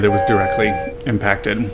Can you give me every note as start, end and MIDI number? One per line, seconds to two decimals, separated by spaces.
0.07 0.87 73
0.07 0.87 79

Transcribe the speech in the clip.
that was directly impacted.